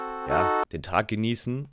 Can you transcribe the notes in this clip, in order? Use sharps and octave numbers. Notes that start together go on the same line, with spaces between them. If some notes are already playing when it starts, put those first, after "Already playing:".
Already playing: C4 F#4 A4
D#4 F#4 A4